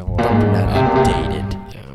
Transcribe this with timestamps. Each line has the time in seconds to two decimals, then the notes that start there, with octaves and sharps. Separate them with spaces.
0.07 G#2
0.18 A#2
0.31 G#2
0.65 A#2
0.75 C3
0.85 A#2
0.95 C3
1.06 A#2
1.21 G2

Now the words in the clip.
a lot Not more banana updated. Yeah,